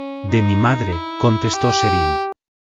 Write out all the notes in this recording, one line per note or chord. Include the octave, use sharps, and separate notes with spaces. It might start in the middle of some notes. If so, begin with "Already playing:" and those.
Already playing: C#4
D#4
E4
G4